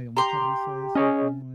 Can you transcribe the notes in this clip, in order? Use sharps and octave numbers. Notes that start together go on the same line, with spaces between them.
G4 A#5 C6
C#4 G#4 C#5 D#5